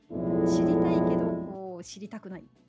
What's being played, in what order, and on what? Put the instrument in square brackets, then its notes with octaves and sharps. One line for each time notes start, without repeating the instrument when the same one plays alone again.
[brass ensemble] B1 F2 A2 G#3 D4 E4